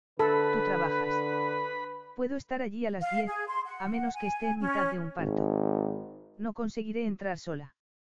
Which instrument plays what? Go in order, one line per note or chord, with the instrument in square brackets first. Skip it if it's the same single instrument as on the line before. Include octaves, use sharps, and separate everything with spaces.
[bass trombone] D3 [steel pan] A4 [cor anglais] B4 [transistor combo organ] B5
[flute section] F5
G#4
C6
F#5
G#5
C#4
[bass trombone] G#1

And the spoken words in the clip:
Tú trabajas. Puedo estar allí a las diez, a menos que esté en mitad de un parto. No conseguiré entrar sola.